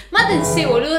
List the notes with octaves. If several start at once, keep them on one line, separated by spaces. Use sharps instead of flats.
A2 C#3 F3 G5
C#3 E3 F3 G#4 B4
C#5 E5 G#5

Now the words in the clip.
Mátense, boludo.